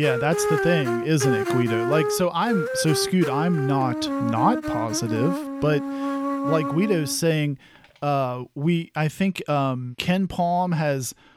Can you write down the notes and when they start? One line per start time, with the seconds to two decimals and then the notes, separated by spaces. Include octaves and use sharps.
0.04 A#4
0.31 G#4
0.58 G4
0.85 F4
1.21 G#4
1.25 G4
1.45 F4
1.66 F4
1.92 G#4
2.47 A#4
2.67 C5
2.87 G4
3.22 A#4
3.27 G#4
3.54 G4
3.81 D#4
4.07 C#4
4.35 D#4
4.63 D#4
4.89 D#4
4.98 F4
5.07 D#4
5.16 C#4
5.37 D#4
5.43 C#4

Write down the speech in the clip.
Yeah, that's the thing, isn't it, Guido? Like, so I'm so Scoot. I'm not not positive, but like Guido's saying, uh, we I think um, KenPom has